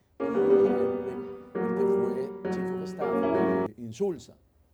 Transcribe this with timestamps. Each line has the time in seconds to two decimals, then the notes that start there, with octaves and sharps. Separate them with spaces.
0.20 A#3 C#4
0.34 G3 B3
0.49 G3 B3
0.65 G3 B3
1.55 F#3 A#3
1.77 G3
2.45 F#3
3.01 F#3 A#3
3.12 A#3 C#4
3.23 C#4 E4
3.35 F#3